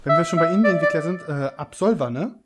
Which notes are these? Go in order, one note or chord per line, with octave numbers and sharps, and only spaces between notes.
E5
E5
D5
D5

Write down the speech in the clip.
Wenn wir schon bei Indie-Entwickler sind, äh, Absolver, ne?